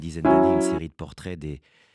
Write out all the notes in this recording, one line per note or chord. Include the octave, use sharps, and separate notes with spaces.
F#3 C#4 E4